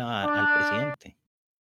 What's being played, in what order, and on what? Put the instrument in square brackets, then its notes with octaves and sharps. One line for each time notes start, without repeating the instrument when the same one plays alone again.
[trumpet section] D4